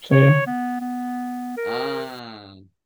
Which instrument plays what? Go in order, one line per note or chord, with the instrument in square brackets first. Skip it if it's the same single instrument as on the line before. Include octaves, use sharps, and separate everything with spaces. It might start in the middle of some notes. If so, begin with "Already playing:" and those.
[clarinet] C#5
B3
B3
A#4